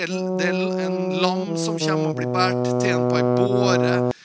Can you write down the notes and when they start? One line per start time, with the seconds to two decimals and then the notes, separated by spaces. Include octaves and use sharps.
0.11 F#3
1.47 E3
1.81 D#3
2.14 B2
3.49 B2